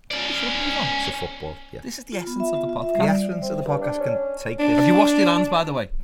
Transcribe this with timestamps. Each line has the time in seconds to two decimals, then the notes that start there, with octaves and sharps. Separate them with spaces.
0.11 C#4 D5
2.12 F4
2.27 B3
2.40 E5
2.54 F4
2.69 E5
2.82 E5
2.95 G3
3.08 D5
3.42 C4
3.65 G2
3.81 D4
4.00 C#4
4.59 D4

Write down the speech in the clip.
I think we should move on. It's a football. Yeah. This is the essence of the podcast. the essence of the podcast can take this. Have you washed your hands, by the way?